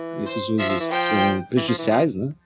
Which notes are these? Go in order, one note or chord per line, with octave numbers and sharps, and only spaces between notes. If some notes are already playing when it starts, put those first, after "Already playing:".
Already playing: E3
C5
F3 E5
F3
E3
F3 G5
E3
F3
E3
F3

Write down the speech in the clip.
esses usos que são prejudiciais, né?